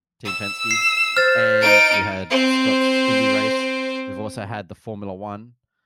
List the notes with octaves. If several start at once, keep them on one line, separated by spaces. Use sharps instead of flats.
E6
C7
C5 F6 A6
D#4 D7
C4 C5